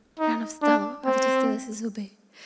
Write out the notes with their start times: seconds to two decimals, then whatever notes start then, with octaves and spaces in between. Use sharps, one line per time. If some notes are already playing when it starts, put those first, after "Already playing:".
0.19 D#4
0.63 D4
1.06 C4